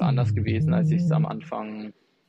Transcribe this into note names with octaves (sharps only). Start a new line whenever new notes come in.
F3
C#3
C3
G#2
G2
G2
D#3
F3
D#3
F3
D#3